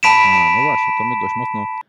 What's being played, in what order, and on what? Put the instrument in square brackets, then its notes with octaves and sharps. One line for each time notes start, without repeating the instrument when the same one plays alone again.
[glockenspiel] A5 B5 B6 D7 E7